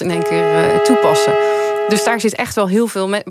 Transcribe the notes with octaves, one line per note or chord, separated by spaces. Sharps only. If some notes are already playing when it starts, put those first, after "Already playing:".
G#4 E5